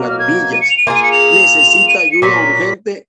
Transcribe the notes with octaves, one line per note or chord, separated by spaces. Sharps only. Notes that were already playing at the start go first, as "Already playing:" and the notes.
Already playing: B2 F#3 A#3
F6
G#6
D#7
C#7
F7
D#7
A#3 F4 G#4
D#7
C#7
F7
D#7
D#7
C#7
A#2 F#3 B3 B6